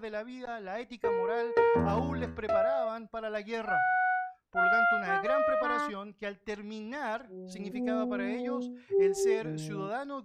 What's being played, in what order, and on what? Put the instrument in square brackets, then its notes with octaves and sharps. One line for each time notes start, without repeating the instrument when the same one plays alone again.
[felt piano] A#4
A#4
E2
E5
[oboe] F#5
F5
G4
D#5
D4
[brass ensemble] F#3
B3
G4
D#3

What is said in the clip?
de la vida, la ética moral, aún les preparaban para la guerra. Por lo tanto, una gran preparación que al terminar significaba para ellos el ser ciudadanos